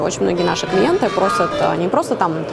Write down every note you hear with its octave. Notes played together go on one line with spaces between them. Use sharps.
A#3 B4
E3 A#3 E4
C#3
F#3
G3 A3
D#4 D5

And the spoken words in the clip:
Очень многие наши клиенты просят не просто там